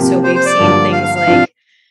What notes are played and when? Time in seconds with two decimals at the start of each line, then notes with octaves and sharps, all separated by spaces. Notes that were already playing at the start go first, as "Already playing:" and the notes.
Already playing: C3 F3 A#3 G4
0.24 C5
0.35 C5
0.46 D5
0.57 G2 D3 F3 A#3 D4
0.92 F5
1.03 F5
1.15 F5
1.27 C3 F3 D4 F4